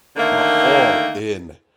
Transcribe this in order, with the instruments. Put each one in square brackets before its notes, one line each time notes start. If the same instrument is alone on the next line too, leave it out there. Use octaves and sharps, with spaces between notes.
[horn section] D3 D#3 A3 A#3